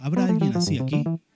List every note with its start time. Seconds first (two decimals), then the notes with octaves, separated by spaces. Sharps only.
0.16 B3
0.29 A3
0.41 G3
0.55 F3
0.67 G2
0.80 C3
0.93 D3
1.06 E3